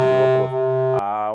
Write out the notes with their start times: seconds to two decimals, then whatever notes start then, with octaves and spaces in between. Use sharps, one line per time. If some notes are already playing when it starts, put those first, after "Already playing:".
Already playing: C3
0.48 C3